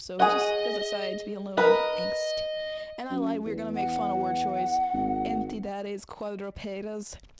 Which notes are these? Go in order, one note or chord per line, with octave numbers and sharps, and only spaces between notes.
G#4 C#5 D#5 F#5
A#4 B4 D#5
F#2
E2
F#5
G#1